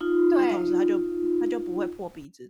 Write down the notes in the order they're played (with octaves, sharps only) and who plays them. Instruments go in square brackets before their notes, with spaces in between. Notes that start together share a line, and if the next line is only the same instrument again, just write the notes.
[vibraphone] D#4 F4